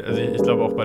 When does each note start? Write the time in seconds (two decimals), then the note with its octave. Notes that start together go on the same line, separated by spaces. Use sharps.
0.09 G3 A#3 C#4 G#4 B4
0.38 G3 A#3 C#4 G#4 B4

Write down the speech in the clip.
also ich, ich, glaube auch bei